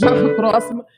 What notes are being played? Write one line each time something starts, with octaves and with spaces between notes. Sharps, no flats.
D3 B4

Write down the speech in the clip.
já para a próxima,